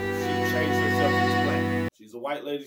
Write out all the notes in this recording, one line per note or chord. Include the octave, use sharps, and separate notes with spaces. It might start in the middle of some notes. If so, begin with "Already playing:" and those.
Already playing: G2 E3 B3 G4
F#4
F#4